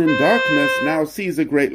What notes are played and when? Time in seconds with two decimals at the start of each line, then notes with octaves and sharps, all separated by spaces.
0.08 C5